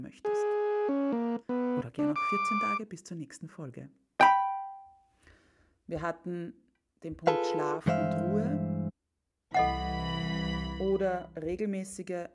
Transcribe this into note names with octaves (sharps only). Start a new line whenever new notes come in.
G#4
C#4
A#3
B3
D4
D6
G5 B5
F4 G#4 A4 B4 F5
G2 E3 G#3 C5 E5 F5
C2 E3 A4 D#5 F#5 B5